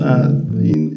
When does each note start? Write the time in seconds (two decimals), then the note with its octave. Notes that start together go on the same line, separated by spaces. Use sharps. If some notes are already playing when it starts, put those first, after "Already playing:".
Already playing: C#3 E3 A3
0.48 A2 F3 A3